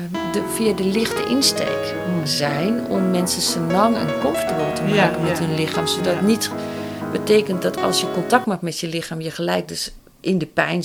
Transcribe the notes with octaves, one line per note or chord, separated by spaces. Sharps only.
D#2 E4
C#3 F#3
D#2
C#3 F#3
A#4
G#2 G#4
E3 G#3
D#5
G#2 C#5
E3 G#3
B2
A#3 C#4 E4
B2
A#3 C#4 E4
E2
B2 A#3 E4
E2 C#5
C#5
B2 A#3 E4
C#5
D#2 C#5
E5
D#3 F#3 A#3 F#5
D#5
D#2
D#3 F#3 A#3
F#2
D#3 F#3
F#2 G#4
D#3 F#3
G#2
D#3 G#3 B3 E4
G#2
D#3 G#3 B3 E4
C#3
G#3 C#4 E4
C#3 F#4
G#3 C#4 E4
A#2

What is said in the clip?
de, via de lichte insteek Hmm. zijn om mensen senang en comfortable te Ja, maken met ja. hun lichaam. Zodat Ja. niet betekent dat als je contact maakt met je lichaam, je gelijk dus in de pijn